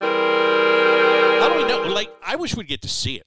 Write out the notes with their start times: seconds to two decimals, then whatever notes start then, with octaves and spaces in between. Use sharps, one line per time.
0.02 E3 G3 C4 G#4 A#4